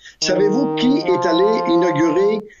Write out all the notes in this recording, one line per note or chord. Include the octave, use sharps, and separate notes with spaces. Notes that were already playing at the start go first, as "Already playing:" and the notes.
D#3
F3